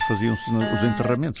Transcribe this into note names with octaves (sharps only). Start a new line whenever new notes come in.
A5
G#3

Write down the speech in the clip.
faziam-se, os enterramentos